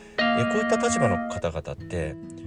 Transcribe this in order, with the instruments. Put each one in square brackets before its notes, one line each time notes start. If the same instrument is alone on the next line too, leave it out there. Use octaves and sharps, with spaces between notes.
[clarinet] A#3 [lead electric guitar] D#5 F5